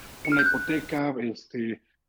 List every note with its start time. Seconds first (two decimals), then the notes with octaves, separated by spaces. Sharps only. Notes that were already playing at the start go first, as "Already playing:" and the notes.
0.25 C#7
0.32 F6
0.39 G6
0.46 F#6